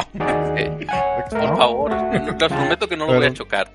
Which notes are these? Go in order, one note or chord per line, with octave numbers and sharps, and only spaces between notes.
D#2 D#4 F#4 G#4 D5
C#5 F#5 G#5
A3 A#4
A3 F#4
C2 C#3 F4 G5 A5 A6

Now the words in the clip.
Ok, por ¿No? favor, les prometo que no lo Pero- voy a chocar.